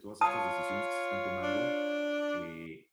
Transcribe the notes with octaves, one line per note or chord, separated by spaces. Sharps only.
F4 C#5 A5 D#6
D4